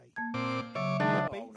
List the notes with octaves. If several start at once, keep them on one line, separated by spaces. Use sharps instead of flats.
A#3 A5 G#6
A#2 C4 D6
C#3 F#3 C#5 E5 D6
D#3 G#3 D4 F#5